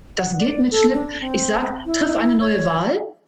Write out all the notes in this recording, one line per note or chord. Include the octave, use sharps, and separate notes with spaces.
F#5
D5
A4
D4
C4
E4
C#5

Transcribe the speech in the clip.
Das geht mit Schnipp. Ich sage, triff eine neue Wahl